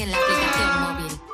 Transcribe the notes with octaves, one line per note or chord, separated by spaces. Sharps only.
C5
D5
D4
E4
C#4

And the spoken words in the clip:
en la aplicación móvil.